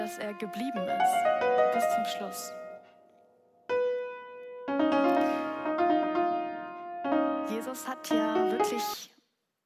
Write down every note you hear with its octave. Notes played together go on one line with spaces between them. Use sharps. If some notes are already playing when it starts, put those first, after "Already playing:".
Already playing: F4
C#5
F5
F#5
F5
D#5
B4
D#5
F5
D#5
F5
B4
C#4
D#4
C#4
F4
D#4
D#4
F4
D#4
D#4
F4
C#4
D#4
D#4
F#4
G#4